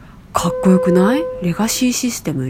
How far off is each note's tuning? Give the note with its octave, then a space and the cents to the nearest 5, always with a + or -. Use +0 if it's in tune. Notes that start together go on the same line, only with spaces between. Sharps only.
C5 -45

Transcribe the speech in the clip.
かっこよくない？レガシーシステム？